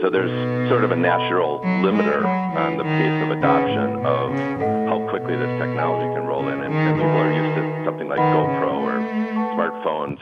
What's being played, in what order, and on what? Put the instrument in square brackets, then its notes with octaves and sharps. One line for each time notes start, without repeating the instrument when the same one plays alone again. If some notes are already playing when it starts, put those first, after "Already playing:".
Already playing: [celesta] D#4 F#4 A4
[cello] B2
[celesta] A4 D#5 F#5 B5
[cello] F#3
G#3
[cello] F#3 [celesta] C#5 F#5 B5
[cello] E3
D#3
[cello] C#3 [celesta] B4 F#5 B5
[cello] A2
B2
C#3
[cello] A2 [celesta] A4 D#5 F#5
[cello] B2
[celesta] G#4 D#5 G#5
[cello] C#3
D#3
[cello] D#3 [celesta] F#4 B4 E5 G#5 B5
[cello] D#3 [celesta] B4 D#5 F#5 B5
[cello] C#3
A3
[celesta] B4 F#5 A5 C#6